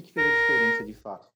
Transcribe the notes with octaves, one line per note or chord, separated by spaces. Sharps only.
A#4